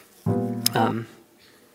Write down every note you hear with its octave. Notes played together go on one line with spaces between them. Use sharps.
A#2 G3 B3
B3 G5 A#5